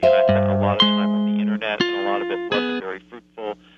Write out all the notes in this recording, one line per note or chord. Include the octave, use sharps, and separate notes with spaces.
C5 E5 F5
G2
G#3 C6
F4
B3 G#4